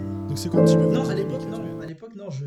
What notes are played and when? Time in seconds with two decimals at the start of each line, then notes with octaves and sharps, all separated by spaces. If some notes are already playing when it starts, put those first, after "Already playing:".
Already playing: G2 E4
0.53 E3 A3 D4 C5